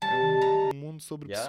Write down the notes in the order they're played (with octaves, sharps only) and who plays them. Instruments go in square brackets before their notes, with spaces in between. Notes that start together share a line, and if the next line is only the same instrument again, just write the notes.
[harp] G3 [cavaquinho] A5
[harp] D#3
[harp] A#3 [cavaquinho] A#5